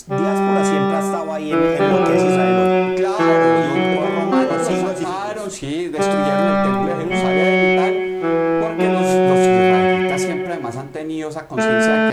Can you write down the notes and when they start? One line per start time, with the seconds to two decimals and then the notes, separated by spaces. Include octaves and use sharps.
0.11 G3
1.52 E3
1.79 G3
1.91 F#3
2.03 E3
2.14 F#3
3.19 E3
3.75 F#3
4.03 G3
4.32 C4
4.50 E3
4.68 F#3
5.99 G3
7.11 F#3
8.23 E3
8.79 F#3
11.58 A3